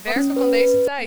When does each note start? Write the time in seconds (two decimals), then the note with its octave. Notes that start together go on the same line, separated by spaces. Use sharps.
0.16 C#4
0.36 B4
0.56 B4